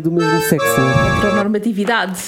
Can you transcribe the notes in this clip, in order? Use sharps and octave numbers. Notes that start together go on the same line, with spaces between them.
A4 E6 G6
A#2 C#5 D6 E6